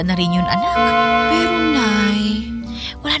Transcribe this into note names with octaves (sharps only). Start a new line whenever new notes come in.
F5 C6
A#3 A4 B4